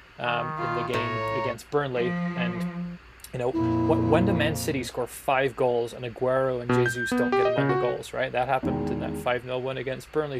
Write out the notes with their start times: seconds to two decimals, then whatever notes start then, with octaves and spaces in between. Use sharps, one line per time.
0.23 D#3
0.58 F4
0.93 A2 C#5 A#5
1.94 F3
3.53 F2 A#2 E4
6.69 B2
6.86 G6
7.12 B3
7.32 G4
7.45 D#5
7.57 C#3
7.69 F#4
8.63 E2 D#3 G#3 G5